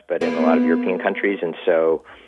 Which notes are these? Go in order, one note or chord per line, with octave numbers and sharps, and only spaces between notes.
A#3 B3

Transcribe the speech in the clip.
but in a lot of European countries. And so,